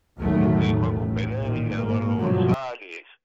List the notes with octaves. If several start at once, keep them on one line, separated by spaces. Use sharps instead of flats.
B1 E2 A2 D#3 F#3 A3
A2
A1
A#2 D#3
G#1 A#3
G2 B2 D3 F3 F#3 A3